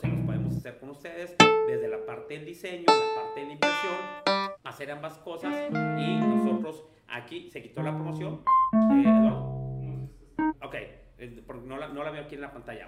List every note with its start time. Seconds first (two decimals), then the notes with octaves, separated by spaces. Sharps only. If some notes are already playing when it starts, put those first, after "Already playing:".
0.04 B1 D#3 E3
1.40 A4
2.88 A4
3.62 D4
4.27 G3
5.44 D4
5.72 D#3 A3 F5
6.22 G#3 F4
7.78 D#3
8.47 C6
8.73 A3
8.90 C#4
9.05 A3
9.28 C2
10.39 D#4